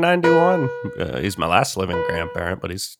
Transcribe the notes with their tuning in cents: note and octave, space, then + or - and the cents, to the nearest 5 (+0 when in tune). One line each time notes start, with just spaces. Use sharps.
B4 -35
B4 -20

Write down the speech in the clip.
91. Uh, he's my last living grandparent, but he's